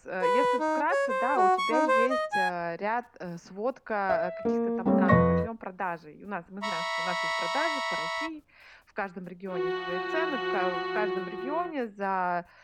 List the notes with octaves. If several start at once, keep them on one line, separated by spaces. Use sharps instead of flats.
B4
D#4
C#5
C5
F#4
C#6
D#4
C5
D#5
G#5
E5
A#3
G3 A3 A#3 C4 A#4 C#5
F2 B4 D#5 C#6 A#6
E5 A#5 B5 C#6
F3 F#4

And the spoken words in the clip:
Э, Если вкратце, да, у тебя есть э, ряд, э, сводка каких-то там данных. Возьмем продажи. У нас, мы знаем, что у нас есть продажи по России, в каждом регионе свои цены, в, ка- в каждом регионе за